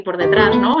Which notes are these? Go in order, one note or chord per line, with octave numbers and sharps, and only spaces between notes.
D#3 G4
E1 A3 A4
B3 B4